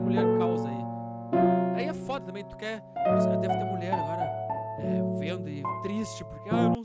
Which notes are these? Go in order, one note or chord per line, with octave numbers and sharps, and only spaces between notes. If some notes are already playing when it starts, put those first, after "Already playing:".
Already playing: A#2 F#3
A4
C3 F#3 F4
F5
A2 F#3 D#5
F#5
A5
F#5
A5
A2 F#3
C6
A#2 F3